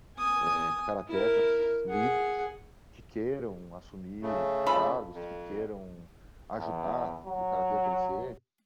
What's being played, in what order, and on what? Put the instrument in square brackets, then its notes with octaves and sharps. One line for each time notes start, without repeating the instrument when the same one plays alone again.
[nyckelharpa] G#5 D#6
E4 A#4
G#4 F#5
[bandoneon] C#3 A3
[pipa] F4 A4 B5
[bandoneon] F2
[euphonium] E2
F#3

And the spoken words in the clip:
é, karatecas, líderes, que queiram assumir cargos, que queiram ajudar o karatê a crescer,